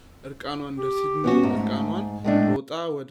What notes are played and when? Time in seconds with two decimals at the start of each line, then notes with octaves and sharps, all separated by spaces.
0.77 G4
1.24 B3 C#4 F#4
1.43 G#2 A3
2.24 A2 G#3 A3 D4